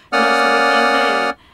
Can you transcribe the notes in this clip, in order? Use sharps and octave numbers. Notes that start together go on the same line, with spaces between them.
A#3 C#4 D5 F#5 D#6 F6